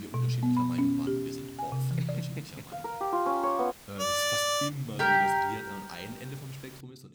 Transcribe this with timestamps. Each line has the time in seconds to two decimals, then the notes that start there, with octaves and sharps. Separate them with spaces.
0.14 B2
0.43 B3
0.57 B5
0.78 C#4
1.07 G4
1.59 G#5
1.72 C3
1.91 E3
2.09 D5
2.72 F5
2.84 A#4
3.01 G4
3.12 F4
3.26 C#4
3.43 C#5
3.59 B3
4.00 D5
4.99 G4 A#4